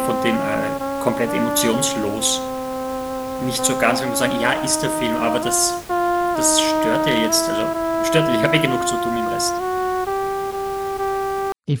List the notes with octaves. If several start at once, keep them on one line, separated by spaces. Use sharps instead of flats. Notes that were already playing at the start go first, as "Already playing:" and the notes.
Already playing: C4
C#4
C#4
D4
C#4
C4
C4
C#4
D#4
F4
F4
D#4
E4
E4
F4
F#4
G4
G4
G4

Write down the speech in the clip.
von dem äh, komplett emotionslos nicht so ganz, wenn man sagen, ja, ist der Film, aber das das stört ja jetzt. Also stört, ich habe eh genug zu tun im Rest. Ich